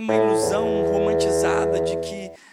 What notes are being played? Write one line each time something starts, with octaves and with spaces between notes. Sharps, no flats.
A2
E2